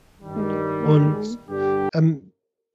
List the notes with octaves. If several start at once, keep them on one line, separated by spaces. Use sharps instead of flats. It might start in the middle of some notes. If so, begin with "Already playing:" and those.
G2 D#3 G3
G2 D3 G3 D4 G4